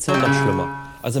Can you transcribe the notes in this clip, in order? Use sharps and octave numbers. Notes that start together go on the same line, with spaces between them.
F#3
G3
A#2
C#3